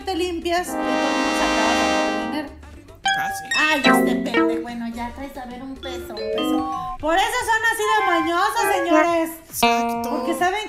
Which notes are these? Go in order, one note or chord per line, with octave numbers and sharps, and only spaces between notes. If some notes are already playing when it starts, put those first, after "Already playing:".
G#3 A#3 C4 D#4 G4
G5 G#6
A#6 E7
F#3 A#3 C4 G4 E5 B6
E4 A#4
F4
A4 C#5 D#5
C4 D#4 B4 C5 F#5
G5 C#6
F#5 C6
C6
G5 C6
C#6
G4 E5 G#5
C#5
D#4
A#3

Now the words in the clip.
te limpias y todos nos acabas dándole dinero. Ah, sí. Ay, este pendejo. Bueno, ya traes a ver un peso, un peso. Por eso son así de mañosos, señores. Exacto. Porque saben